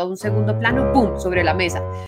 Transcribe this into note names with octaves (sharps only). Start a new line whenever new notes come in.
A2
C#2
F#2
F#2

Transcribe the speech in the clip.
a un segundo plano, ¡pum!, sobre la mesa.